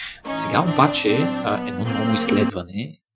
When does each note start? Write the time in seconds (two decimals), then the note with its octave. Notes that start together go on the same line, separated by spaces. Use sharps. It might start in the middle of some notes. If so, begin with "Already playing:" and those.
0.25 A2 E3 C#4 D#4
0.65 C4 D4
1.05 A#2 F#3 C4 D4
1.46 B3
1.86 C#3 F#3 A#3 C4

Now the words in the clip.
Сега обаче едно ново изследване